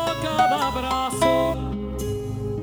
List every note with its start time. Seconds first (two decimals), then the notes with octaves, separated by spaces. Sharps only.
0.07 C#5
0.39 F#5
0.62 B5
0.91 C6
1.21 E4